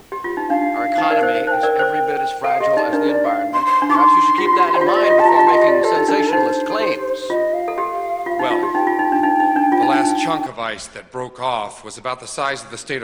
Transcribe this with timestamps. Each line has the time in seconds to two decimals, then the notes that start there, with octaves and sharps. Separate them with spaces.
0.12 G4
0.24 F4
0.37 D#4
0.49 D4 F5
0.98 D#4
1.10 A#4 D5
1.23 C5
1.35 C5
1.47 C5 G5 A5
1.63 A#4 D5
1.79 C5
2.44 A4 F5
2.60 G4 D#5
2.77 D#4 D5
2.93 D4 A#4
3.09 D5
3.25 F5
3.53 C6
3.66 C6
3.82 D4
3.90 D#4 D6
3.95 C6
4.38 F4
4.46 G4
4.53 F4
4.60 G4
4.68 F4
4.74 G4 C5
4.81 F4
4.87 G4 D5
4.96 F4
5.03 G4 D#5
5.10 F4
5.18 G4 A5
5.25 F4
5.28 A#5
5.32 G4
5.35 F4 A5
5.47 G4
5.51 F4 D#5
5.61 G4
5.68 F4 D5
5.84 G4 A4
5.96 D#4
6.08 D4 A4 A#4
6.21 D#4
6.33 D#4 C5
6.70 A4
6.81 G4
7.30 F4 D#5
7.54 F5
7.68 A4
7.78 G4
8.26 F4
8.39 D#4
8.51 F4
8.63 G4
8.75 D#4 G5
8.87 F4
8.99 D#4
9.12 D4
9.23 D#4
9.40 D#4
9.56 D4
9.72 F4
9.83 D#4
9.93 D4
10.04 D#4